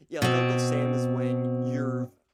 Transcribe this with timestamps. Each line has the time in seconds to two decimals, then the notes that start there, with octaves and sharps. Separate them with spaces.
0.22 B2 C4